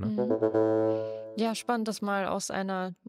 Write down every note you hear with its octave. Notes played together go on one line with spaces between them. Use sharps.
B2
A2
A2
A2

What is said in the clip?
Ne? Mhm. Ja, spannend, das mal aus einer